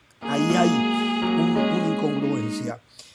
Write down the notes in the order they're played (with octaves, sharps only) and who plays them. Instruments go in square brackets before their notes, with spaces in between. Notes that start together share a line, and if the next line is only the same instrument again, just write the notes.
[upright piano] A#3 [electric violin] G#4
[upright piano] G#3
F#3 A#3
F#3 A#3
[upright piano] G#3 C#4 [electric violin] G#4
[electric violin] G#4
D#4